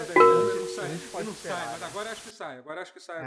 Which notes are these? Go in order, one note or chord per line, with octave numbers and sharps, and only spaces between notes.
F#4 A#4